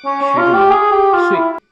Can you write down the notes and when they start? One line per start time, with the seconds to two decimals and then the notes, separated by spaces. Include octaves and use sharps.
0.06 C#4
0.22 C#4
0.38 F4
0.54 G4
0.70 G#4
0.92 G4
1.13 F4
1.34 E4